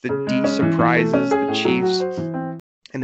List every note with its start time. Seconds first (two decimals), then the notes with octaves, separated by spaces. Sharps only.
0.09 C#3
0.27 G#3
0.44 C#4
0.62 E3
0.79 E3
0.96 A3
1.13 C#4
1.31 G#4
1.48 A2
1.65 F#3
1.82 F#4
2.00 C5
2.17 E3
2.34 C4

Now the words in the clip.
the D surprises the Chiefs and